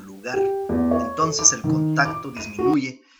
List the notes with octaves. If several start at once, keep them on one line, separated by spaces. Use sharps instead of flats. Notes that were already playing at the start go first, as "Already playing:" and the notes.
G4
E2
C#5
A4
D6
D#3
D6
D#7
F#4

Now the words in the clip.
lugar. Entonces el contacto disminuye,